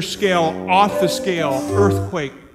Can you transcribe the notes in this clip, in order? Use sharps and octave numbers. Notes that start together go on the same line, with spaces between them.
F#2
B3 C4 D4
G2 D4 E5
G2 F4 G4